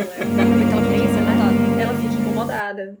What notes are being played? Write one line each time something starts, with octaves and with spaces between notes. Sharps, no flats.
G1 C#2 A#3